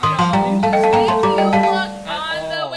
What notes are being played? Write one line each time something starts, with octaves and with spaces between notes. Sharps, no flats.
D#3 C6 D#6
F3 A5 C6
G3 G5 A#5
A3 F5 A5
D#5 G5
F5 A5
A#3 G5 A#5
A3 A5 C6
G3 A#5 D6
D#5 G5
G3 F5 A5
F5 A5